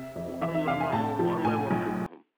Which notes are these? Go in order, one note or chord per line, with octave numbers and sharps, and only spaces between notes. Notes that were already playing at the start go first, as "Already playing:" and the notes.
Already playing: C3 E5
F2
E3 E5
E5
C3 F5
G#5
A2 A5
F3
A2 G#5
B1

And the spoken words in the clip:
والله معهم والله يوفقهم.